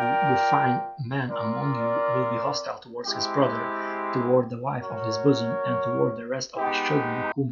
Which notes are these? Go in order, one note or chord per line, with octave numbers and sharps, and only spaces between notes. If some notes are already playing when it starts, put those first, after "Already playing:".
Already playing: F4 A#4 D5 G5
C4 F4 A#4 D5
G#3 C4 E4 G4
F#4 A#4 C#5
G#3 B3 D#4 G4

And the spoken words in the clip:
refined man among you will be hostile towards his brother, toward the wife of his bosom, and toward the rest of his children whom